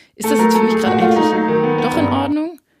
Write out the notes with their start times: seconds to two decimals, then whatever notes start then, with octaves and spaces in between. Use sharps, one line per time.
0.23 A3 A4
0.39 F#3 A#4
0.54 A3 A4
0.70 A3 G#4
0.86 A#2 F#4
1.01 A3 F4
1.16 A3 D#4
1.32 F#3 D#4
1.48 D#3
1.63 B3
1.78 B3
1.94 G2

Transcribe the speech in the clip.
ist das jetzt für mich gerade eigentlich doch in Ordnung?